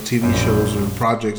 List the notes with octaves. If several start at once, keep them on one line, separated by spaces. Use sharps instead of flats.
A#1 F#2